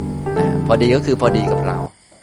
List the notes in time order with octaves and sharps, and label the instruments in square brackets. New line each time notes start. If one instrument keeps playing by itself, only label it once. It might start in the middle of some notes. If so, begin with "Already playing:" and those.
Already playing: [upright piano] E1 E2 D3 G3
G4
F2 D3 G3 A4
C#2 C#3 G3 G4
A4